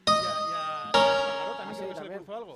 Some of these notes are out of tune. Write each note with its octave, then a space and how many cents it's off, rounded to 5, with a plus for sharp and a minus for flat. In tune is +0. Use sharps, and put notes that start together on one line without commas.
D#5 -5 D#6 -5
C#4 +0 A#4 +0